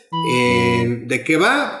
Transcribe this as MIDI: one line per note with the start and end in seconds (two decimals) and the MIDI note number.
0.12 0.34 52
0.12 0.80 83
0.46 0.87 42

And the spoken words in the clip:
Eh, ¿De qué va?